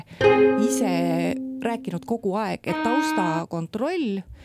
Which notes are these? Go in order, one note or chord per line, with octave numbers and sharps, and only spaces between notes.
C4 G#4
D#4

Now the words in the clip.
ise rääkinud kogu aeg, et taustakontroll